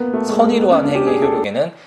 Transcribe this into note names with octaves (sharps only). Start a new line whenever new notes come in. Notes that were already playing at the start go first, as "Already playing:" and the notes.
Already playing: A#3 B3
A3
G#3
A#3
B3
C#4
D4
G4
G#4
A4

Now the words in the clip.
선의로 한 행위의 효력에는